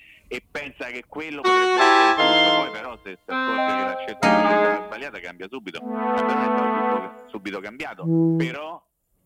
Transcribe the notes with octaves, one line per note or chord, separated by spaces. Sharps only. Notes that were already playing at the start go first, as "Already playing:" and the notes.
F#4
E4 G4 C5 E5 G#5 A5
E3 D#4 A4 F5 C6
C4
C5 D#5 G5
F#2 F#3 A3 D4 D#4 G4 G#4 F5
G#3 G#4
A3 B3
E3